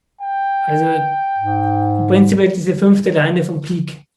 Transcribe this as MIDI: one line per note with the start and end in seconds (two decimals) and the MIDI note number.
0.21 2.09 79
1.38 2.46 44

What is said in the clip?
also prinzipiell diese fünfte Leine vom Peak,